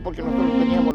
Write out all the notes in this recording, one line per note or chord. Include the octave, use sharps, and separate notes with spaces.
A#3 C4